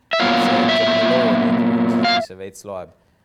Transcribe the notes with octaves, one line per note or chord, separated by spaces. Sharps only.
E5
A#2 F#3 B3 F5
E5
F5